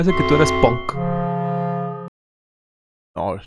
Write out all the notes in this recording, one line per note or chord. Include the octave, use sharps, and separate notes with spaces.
F2 F#4 E5 C6
C#3 F3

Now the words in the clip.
hace que tú eras punk. No,